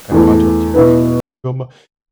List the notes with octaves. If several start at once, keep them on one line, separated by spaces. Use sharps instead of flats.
E2 E3 A3
B2 B3 E4 B4